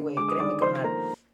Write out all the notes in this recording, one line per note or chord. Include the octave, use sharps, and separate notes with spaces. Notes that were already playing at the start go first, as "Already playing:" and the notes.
Already playing: D3
G#3 D6
D#6
D#3 D5 D6
F3 C5 C6
A#3 A#4 A#5